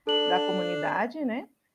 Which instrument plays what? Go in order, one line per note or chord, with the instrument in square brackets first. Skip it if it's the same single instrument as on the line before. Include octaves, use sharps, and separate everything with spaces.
[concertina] D4 [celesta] A4 F#7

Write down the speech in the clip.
da comunidade, né?